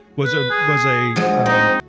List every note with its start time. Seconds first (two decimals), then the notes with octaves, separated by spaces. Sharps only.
0.25 B4
0.51 G#4
1.16 F3 F#3 G#3
1.46 C4 D#4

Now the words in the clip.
was a was a um,